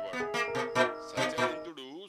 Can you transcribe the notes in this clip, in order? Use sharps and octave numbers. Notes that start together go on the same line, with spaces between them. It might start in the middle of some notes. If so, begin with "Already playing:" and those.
Already playing: E5
B3
G#4
A#3
A#4
B2
A#2 D#4
B2 D#4
A#2
D#4